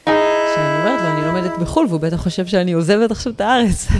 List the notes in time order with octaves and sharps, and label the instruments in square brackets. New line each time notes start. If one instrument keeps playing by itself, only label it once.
[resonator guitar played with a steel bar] D#4 G#4 [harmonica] E4